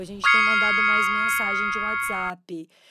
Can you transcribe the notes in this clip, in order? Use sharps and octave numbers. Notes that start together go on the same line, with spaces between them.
C#6 D#6 F6 G#6 C7 C#7